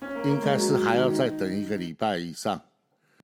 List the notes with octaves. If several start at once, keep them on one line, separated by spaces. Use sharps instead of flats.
C#4
A#3
A#3
G#3
F#3
F#3
D#3
D#4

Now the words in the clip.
应该是还要再等一个礼拜以上。